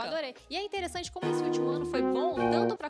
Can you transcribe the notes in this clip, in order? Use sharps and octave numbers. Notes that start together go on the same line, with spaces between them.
D#3 B3 F4
C4 F#4
A#2 F#4 G5 G#5